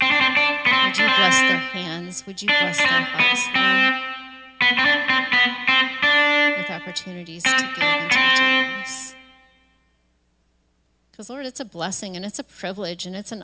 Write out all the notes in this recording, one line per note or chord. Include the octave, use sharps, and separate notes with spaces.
C4
D4
C4
D4
B3
C4
D4
C4
D4
D4
C4
B3
C4
B3
C4
D4
C4
B3
C4
D4
C4
D4
B3
C4